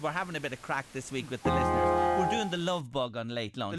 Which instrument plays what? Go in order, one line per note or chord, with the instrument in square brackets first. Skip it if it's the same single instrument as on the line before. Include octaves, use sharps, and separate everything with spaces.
[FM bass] E2 [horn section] G#2 F3 [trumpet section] G5 G#5